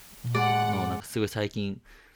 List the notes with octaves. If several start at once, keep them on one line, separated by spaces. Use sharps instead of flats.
G#3 D5 F#5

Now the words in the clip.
のをなんかすごい最近